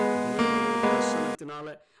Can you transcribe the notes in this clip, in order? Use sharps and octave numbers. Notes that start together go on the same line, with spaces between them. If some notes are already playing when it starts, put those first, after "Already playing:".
Already playing: G#3 B3
A#3
G#3 B3